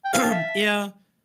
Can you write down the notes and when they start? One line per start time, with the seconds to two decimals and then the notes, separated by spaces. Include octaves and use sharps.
0.05 G5
0.14 F5
0.22 A5
0.31 E5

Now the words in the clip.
eher